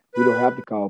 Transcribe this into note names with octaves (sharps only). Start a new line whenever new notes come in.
B4